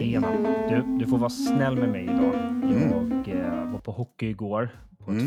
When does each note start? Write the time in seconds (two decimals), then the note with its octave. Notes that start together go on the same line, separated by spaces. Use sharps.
0.12 C4
0.22 A3 B3
0.33 G#3 A#3
0.44 A3 C4
0.54 B3
0.68 C4
0.84 C4
1.05 C4
1.17 A#3
1.26 B3
1.38 C#4
1.45 A#3 C4
1.62 B3
1.76 B3 C4
1.92 B3
2.07 A#3 C4
2.21 B3
2.33 A#3
2.38 B3
2.62 C4
2.70 A#3 B3
2.90 B3
3.11 C4
3.31 B3 C#4
3.43 D4
3.52 D#4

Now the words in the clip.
Tjena! Du, du får vara snäll med mig idag. Jag mm. eh, var på hockey igår på mm.